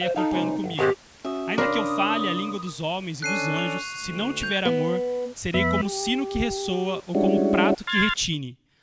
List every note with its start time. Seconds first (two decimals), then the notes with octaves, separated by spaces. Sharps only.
0.01 C5 F5
0.16 D#4 A4 D#5 F5
0.33 C#2 C3 G#5
0.64 G1
0.79 G#1 G#3 C4 G4
1.25 C#4 F#4 E5 D#6
1.58 C#3 D4 A#4 B5 C6 D6 D#6
3.22 C#4 D4 A4 F#6 C7 D#7
3.56 C#6 F7
3.98 D2
4.42 G6 F7
4.65 B3
5.54 F2 B3 E5 B5
5.83 G4
7.15 G3 G#3 C#4 D4 E4 F#4
7.87 C6 F6 G#6 A6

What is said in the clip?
ir acompanhando comigo. Ainda que eu fale a língua dos homens e dos anjos, se não tiver amor, serei como sino que ressoa ou como prato que retine.